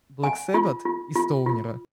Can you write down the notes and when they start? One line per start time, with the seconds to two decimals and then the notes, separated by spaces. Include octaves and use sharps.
0.24 G#5
0.54 F4
0.85 F4
1.16 F4
1.46 F4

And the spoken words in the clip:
Black Sabbath и Стоунера.